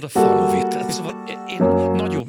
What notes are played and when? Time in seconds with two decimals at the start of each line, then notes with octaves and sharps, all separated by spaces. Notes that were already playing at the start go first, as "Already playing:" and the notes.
0.15 G3 A#3 F#4 A4
1.60 F#2 F#3 A#3